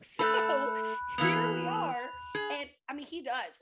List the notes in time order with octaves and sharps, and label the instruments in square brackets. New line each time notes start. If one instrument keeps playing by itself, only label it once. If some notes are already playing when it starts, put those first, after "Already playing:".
[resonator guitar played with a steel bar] A3 A4 [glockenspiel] B5 F#6
[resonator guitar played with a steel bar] E3 A#3 B3 [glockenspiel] F7
[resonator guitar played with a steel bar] G#4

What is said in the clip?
So here we are. And I mean, he does.